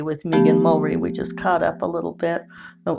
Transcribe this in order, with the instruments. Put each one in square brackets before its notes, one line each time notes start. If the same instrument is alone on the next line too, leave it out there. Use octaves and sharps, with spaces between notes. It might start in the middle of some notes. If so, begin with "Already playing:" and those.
[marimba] F3 A3 B3 G4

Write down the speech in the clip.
with Megan Mulry. We just caught up a little bit. It